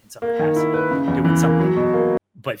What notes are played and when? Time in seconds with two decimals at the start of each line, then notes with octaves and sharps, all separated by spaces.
0.22 A#3
0.39 D#3
0.56 E4
0.74 B4
0.91 C#3
1.08 E2
1.25 E3
1.42 A#3
1.59 F#3
1.76 B2
1.93 A#3